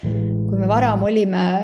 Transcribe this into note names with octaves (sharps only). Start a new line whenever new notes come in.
A1 A2 E3 G#3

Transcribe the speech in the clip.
kui me varem olime,